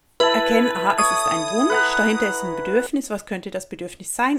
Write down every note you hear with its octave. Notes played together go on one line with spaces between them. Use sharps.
E4 A4 B4
C#5 D#6
B4 F#5 A#5